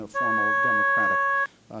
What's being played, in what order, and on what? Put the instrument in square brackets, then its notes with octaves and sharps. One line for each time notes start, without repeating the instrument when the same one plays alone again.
[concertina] C#5